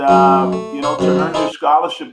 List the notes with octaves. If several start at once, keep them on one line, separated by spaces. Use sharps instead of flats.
F#2 G#3 D#4
A3
C5 C#5 F5 C#6
F#2 C3 D#3
A#3
D#4 E4 G#4 A4 C5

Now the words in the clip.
uh, you know, to earn your scholarship